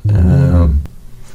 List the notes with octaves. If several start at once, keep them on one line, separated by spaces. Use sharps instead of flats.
G#2
E2
C#3
E2
C#2